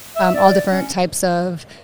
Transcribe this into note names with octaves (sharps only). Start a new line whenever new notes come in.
E5
D5
C#4